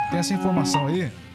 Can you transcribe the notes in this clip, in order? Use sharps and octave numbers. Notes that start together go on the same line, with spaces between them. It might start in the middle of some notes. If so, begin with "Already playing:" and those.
Already playing: G#5
C#4
F#3
C#4
A#5